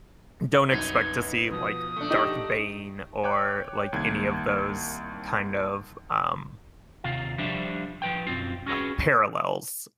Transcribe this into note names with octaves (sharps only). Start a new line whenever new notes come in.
C2 F#2 B3 D#4 G#6 C#7
B2 F3 D#6
A3 D4
D#4 G4
C#5 G5 D6 F#6
C2 D#3 A#3 G#6
D#2 C3 F4 F5
F3 G3 D4 C5 E5
F3 B4 G5
B1 F#2 C4 F4
C#4 F#4 G#4 B4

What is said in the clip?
don't expect to see like Darth Bane or like any of those kind of um, parallels.